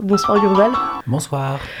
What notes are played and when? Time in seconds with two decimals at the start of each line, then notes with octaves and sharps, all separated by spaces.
0.13 E6
0.24 D6
0.36 A5 C#6
0.55 B5 D6
0.74 C#6 E6